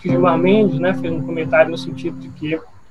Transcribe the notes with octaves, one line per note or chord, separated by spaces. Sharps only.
C#3 F3 C4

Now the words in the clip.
que Gilmar Mendes, né, fez um comentário no sentido de que